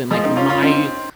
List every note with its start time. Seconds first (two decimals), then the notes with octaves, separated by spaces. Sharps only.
0.11 F3 G#3
0.24 C4 D#4
0.36 C#4 F4
0.49 C#4 F4
0.62 C4 D#4